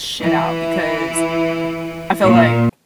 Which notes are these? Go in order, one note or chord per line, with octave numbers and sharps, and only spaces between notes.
E3
A#2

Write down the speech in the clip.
shit out, because I feel like